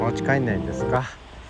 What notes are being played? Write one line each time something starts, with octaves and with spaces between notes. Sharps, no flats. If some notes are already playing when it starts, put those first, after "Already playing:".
Already playing: G#1 G4 A#4
F3
C2
C5
A#2 G4 A#4